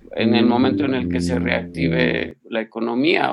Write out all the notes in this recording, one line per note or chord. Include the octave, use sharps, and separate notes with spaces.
A2
G2
F2
E2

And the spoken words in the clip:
en el momento en el que se reactive la economía.